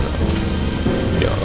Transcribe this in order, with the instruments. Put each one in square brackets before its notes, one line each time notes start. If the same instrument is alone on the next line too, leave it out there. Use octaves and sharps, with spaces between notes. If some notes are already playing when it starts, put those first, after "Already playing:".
[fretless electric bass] C2 F2 A2
A2 C3 F3 F#3